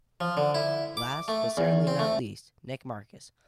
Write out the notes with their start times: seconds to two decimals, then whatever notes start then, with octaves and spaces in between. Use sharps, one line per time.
0.20 F3
0.37 D3
0.55 E4
0.97 D6
1.28 A3
1.57 E2
1.87 C4
1.99 A3